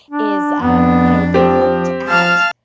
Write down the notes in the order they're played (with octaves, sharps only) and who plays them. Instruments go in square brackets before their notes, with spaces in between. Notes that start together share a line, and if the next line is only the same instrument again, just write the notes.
[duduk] D4
[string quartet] F2 D4 [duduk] B3
[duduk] F3 [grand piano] C4 G4
[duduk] F3 [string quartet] F5 A5 F6